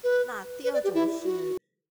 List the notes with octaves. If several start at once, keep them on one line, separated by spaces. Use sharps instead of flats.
B4
B4
D5
G4
E4
F#4